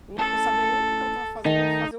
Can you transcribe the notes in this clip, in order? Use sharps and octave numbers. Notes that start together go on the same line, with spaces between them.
A2 C#4 A4 A5
D#3 A3 D#4